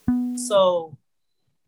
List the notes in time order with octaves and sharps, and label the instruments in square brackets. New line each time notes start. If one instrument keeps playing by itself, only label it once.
[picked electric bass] B3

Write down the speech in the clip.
So